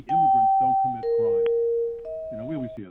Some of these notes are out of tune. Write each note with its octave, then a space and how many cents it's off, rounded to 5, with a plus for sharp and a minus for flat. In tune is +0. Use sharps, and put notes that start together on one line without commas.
G5 -20
A#4 +0
D#5 +45